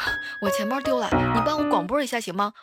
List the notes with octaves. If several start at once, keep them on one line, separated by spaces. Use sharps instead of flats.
G#6
C#5
D#5
B1
D#6
D4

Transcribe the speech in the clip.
我钱包丢了，你帮我广播一下行吗？